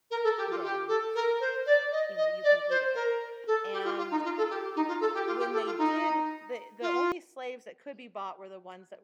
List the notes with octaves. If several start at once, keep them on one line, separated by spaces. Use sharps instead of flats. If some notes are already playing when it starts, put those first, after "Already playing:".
A#4
A4
G4
F4
G4
A4
A#4
C5
D5
D#5
D#5
D5
C5
A#4
A4
G4
F4
F4
D#4
F4
A4
G4
D#4
F4
A4
G4
F4
G4
A4
F4
D#4
F4